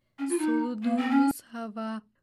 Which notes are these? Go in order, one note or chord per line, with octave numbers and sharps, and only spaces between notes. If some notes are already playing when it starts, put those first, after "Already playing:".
C#4
F4
D#4
A#3
C4
C#4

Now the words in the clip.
Soluduğumuz hava